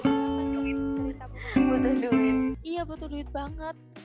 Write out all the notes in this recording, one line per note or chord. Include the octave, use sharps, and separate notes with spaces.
C#4 A4
C4 D4 F#4
C4 A4